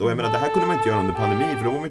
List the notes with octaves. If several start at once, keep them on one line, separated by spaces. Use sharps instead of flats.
A4
G4